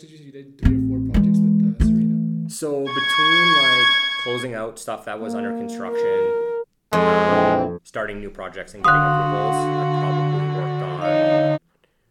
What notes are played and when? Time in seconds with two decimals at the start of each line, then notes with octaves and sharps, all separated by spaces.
0.63 A1 C4
1.14 E3 G#3
1.80 E3 A3
2.89 C#6 G#6
5.22 A#3
5.90 A#4
6.93 F2 G#3
7.27 A#1 E3 C4
8.84 D3 F#4 F5 F#5 C6 D#6 F#6
11.01 D#4 C#5 F5